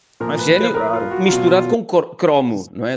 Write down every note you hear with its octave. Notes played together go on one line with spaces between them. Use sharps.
A#2 F3 A#4
B4
B4
A#4
F4
F#4
B2 F#3 F4
F4